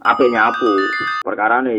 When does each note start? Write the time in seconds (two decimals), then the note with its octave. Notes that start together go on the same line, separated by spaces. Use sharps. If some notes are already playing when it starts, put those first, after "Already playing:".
0.05 D#6
0.21 D6
0.35 F#6
0.54 G6
0.66 D#6
0.78 A6
0.93 C7
1.07 G6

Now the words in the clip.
ape nyapu. Perkarane